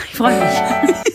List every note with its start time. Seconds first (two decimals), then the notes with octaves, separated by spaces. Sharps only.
0.25 F#2 F#3 A3 D5 F#5
0.40 E5 G5
0.55 F#5 A5
0.70 E5 G5